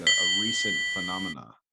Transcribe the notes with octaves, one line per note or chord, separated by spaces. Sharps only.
B6 G7